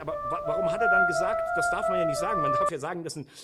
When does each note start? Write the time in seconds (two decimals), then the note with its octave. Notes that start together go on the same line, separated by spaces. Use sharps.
0.11 D5
0.45 E5
0.79 F5
1.14 E5
1.47 F5
1.82 E5
2.16 D5